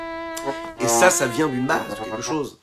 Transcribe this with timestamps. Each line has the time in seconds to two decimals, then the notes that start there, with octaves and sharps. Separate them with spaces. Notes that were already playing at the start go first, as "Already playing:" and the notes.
Already playing: E4
0.44 C#3
0.78 A#2 F4
1.44 G4
1.71 A#2
1.76 A2 C#5
1.88 G#2
1.98 A2
2.10 A2
2.26 B2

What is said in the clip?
Et ça, ça vient d'une base, de quelque chose.